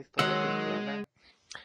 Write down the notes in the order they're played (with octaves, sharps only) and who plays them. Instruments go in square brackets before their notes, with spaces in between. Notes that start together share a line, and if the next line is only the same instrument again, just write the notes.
[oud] D#3 F#3 [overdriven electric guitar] G#3 [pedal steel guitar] D#5 C6 E6 [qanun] F#5